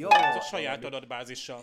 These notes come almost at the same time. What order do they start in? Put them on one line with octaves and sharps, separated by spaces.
G#5 D5 F#5 A5